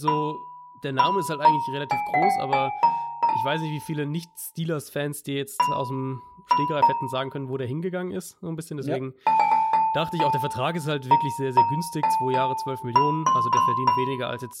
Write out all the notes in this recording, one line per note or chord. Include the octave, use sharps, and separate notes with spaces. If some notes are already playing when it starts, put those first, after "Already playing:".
B5
B5
A#5
G#5
F#5
G5
G#5
A#5
A#5
A5
B5
B5
A#5
A5
G#5
A5
A5
A5
A#5
A#5
A5
A5
B5
C6
B5
C6
B5